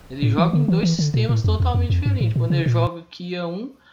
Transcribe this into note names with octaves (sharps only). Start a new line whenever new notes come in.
A2
E3
D3
E3
E3
D3
A#2
A2
F2
E2
F2
F2
G2
A2
A#2
C#3
A#2